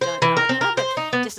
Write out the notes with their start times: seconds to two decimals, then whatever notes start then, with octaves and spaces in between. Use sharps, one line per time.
0.01 C5
0.22 E3
0.37 A#4
0.49 C4
0.61 A#4
0.77 C5
0.97 D#4
1.13 B3